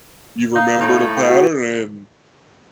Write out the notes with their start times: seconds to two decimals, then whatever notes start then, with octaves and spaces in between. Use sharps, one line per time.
0.55 D#4 F5
0.81 A2
1.17 G5
1.30 F#4